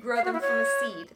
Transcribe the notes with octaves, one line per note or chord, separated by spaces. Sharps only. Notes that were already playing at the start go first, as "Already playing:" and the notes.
F5
F#4
E4
C#5